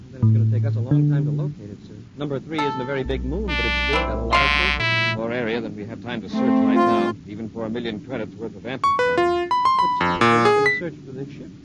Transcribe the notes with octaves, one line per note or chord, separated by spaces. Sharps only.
A2
D3
A4
B1
D4
E3 C4
D3 F5 C6
A#2 E4
A3 C4
F4
C#6
B4
F4
B5
C6
B5
F2
A#2
G#4
B6